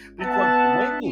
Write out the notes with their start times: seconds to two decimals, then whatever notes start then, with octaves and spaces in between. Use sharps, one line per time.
0.21 B3 E5 F#5 A5